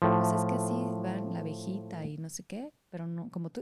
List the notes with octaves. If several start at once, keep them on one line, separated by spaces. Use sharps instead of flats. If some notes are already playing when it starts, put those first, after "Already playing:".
A2 F3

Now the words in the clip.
pues es que sí van la abejita y no sé qué, pero no, como tú